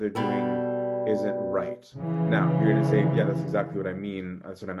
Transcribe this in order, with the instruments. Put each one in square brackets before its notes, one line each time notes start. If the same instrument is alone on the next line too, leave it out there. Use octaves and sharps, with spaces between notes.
[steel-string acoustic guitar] B2 G3 A4
[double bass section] C#3 E3 F3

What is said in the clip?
they're doing isn't right. Now, you're going to say, yeah, that's exactly what I mean. That's what I'm